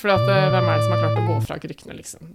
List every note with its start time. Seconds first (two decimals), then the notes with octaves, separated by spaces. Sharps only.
0.09 D5
0.16 A2
0.23 B2
0.37 D3
0.50 B2
0.63 A2
1.16 G#4
1.27 A4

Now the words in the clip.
For at, eh, hvem er det som har klart å gå fra krykkene, liksom?